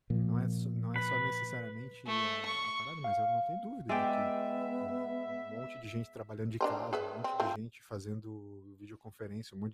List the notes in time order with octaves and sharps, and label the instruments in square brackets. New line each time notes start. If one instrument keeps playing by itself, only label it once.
[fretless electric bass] A#2 F3
[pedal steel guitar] B4
[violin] A3
C#6
[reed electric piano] F5
[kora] G#3 D5 G5 [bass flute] B3 [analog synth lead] E5
[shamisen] D4 A#4 C5
G#4 B4 E5
C4
A3 C4 F4